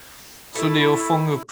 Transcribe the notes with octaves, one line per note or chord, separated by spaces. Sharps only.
A3 E4